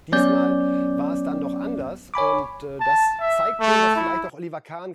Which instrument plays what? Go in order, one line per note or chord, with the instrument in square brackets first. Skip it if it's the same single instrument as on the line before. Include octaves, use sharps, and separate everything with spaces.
[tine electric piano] F#3 B3 C#4 D5 G6
C#5 G#5 B5 D6
[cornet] A5
E5
A3
E4